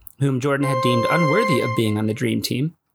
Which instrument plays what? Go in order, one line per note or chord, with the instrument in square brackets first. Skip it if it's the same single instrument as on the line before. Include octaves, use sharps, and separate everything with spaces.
[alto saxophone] C5 [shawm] C6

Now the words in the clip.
whom Jordan had deemed unworthy of being on the Dream Team,